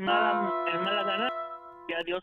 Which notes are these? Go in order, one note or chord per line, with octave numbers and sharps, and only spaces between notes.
A3 F4 B4
E5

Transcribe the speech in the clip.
mala, en mala gana, ya Dios